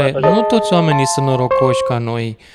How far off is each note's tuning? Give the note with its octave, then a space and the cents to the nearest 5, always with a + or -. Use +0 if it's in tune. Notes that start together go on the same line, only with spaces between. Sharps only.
G#4 +5 D#5 +5 A5 +0
F5 -35 A5 +0 C6 +0
C5 +15 C#6 +0